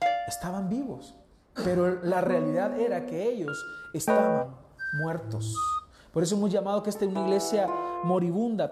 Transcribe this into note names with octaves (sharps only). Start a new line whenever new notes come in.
D5 F5
B3 C#5
F6
A3 B4 C#5 D#5 G5
G6
A2
D#6
A4
E3
F#5
F4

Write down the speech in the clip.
estaban vivos. Pero la realidad era que ellos estaban muertos. Por eso hemos llamado que esta es una iglesia moribunda.